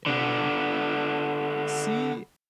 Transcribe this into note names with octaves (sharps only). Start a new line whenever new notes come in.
D3 B3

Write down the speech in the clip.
É, se,